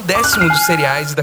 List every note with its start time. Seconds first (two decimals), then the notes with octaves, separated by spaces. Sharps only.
0.15 D6
0.24 F#6
0.33 F6
0.41 C7
0.50 G#5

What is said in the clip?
décimo dos cereais e da